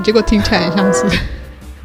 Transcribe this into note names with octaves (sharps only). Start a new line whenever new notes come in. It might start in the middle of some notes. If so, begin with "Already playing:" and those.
Already playing: A3 D4 F4
E4
B2 G#3 B3 D4 F4
E4 F#4
F#4